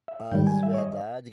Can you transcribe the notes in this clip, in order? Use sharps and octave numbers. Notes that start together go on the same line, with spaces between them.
E5
G#2 D#3 G3 G5
G#5
E5
C#5
D#5